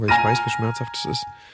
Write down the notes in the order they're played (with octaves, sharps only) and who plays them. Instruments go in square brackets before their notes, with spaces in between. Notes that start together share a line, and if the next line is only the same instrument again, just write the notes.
[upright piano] G#5 A#5 F6 A#6 D#7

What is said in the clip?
weil ich weiß, wie schmerzhaft es ist.